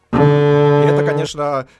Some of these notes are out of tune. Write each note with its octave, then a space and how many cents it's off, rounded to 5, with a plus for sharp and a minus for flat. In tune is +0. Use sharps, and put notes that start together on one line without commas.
D3 -15